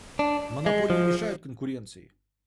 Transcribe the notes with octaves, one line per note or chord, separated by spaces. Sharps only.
D4
G#3
F3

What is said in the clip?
монополии мешают конкуренции?